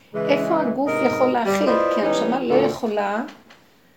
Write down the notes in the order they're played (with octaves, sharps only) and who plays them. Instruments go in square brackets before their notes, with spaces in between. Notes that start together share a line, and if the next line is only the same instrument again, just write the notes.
[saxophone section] C#3 E3 G#3
G#2 C3 B3 A#4 D#5
G3
E4 F4 B4 C5 D5 D#5
E3 G3 B3 C#4 D#4
D2 A#2 A4